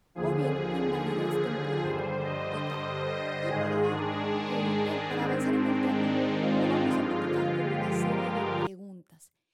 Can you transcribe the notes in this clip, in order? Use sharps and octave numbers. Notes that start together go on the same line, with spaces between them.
D#2 D3 F3 G#4
G#4
G#4
G#4
G2 D3 G3 C5
D#5
D#5
G#2 D#3 G#3 G#4
D4
G#2 D#3 G#3 C4
D4
D#4
F4
G2 D3 F3 G#3
G4
A#4